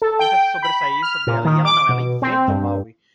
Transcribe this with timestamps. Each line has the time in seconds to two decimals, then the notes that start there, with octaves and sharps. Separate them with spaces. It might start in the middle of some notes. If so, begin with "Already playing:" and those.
0.02 A4
0.19 G5
0.63 B5
1.02 F6
1.27 A#2
1.45 D#3
1.65 D6
1.89 B2
2.22 C4
2.48 G2